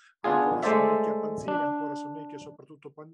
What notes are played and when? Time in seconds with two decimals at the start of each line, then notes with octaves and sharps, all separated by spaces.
0.24 B3 D4 F4 G#4
0.63 G#3 A3 A4 C5 D5 E5
1.48 D4